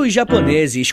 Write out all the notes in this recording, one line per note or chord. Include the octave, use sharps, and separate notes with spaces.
F2 E3 G3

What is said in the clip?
os japoneses